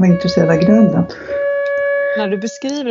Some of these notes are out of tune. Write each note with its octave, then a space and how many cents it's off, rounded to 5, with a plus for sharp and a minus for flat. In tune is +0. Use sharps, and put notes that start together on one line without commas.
C#5 +15
C#5 +35